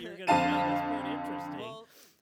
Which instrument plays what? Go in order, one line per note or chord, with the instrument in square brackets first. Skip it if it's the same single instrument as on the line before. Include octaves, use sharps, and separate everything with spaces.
[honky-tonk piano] F2 D3 C4 F5 A5 D#7